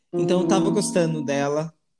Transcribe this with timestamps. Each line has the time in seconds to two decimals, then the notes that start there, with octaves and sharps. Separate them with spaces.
0.13 F3 C#4
0.36 F3
0.43 E3 A#3